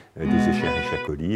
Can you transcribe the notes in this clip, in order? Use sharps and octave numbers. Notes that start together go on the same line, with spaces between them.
B2 G#3
B4